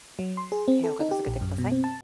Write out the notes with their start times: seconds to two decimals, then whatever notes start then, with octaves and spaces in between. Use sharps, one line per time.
0.19 F#3
0.37 C6
0.52 G#4
0.68 C4
0.84 A4
1.00 D#4
1.11 G4
1.27 A#1
1.41 F#2
1.58 B2
1.72 C4
1.84 A5